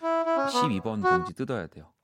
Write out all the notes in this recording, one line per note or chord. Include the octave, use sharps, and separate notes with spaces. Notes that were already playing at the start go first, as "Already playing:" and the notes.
E4
E4
C#4
B3
F#4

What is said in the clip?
12번 봉지 뜯어야 돼요.